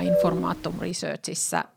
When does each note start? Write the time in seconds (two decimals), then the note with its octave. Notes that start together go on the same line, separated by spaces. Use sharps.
0.05 D5
0.14 B4
0.22 F#4
0.30 D#4